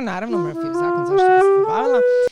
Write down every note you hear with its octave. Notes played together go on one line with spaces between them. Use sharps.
F4
E4
F4
G4
F#4
G4
A4
B4